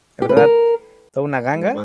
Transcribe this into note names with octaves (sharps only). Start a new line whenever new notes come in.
G4
B4
A#4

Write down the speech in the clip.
De verdad, toda una ganga.